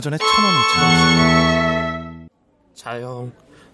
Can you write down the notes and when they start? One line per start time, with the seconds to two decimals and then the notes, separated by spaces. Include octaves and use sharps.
0.21 A4 C6 C#6
0.76 E2 F#5
1.19 E5